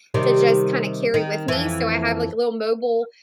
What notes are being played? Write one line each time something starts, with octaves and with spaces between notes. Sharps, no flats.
C3 D#3 G3
D#3
F2 E3